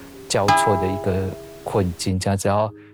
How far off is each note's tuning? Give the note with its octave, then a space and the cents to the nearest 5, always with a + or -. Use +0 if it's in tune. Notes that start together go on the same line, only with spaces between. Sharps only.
E4 +0 G#4 -35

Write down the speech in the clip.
交错的一个困境，这样子，然后